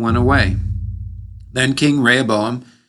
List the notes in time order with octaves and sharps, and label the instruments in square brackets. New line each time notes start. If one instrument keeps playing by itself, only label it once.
[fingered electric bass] A1 F2 G#2 G3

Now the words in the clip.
went away. Then King Rehoboam